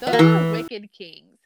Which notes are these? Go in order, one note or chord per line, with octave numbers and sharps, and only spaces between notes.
B3
A#3
E3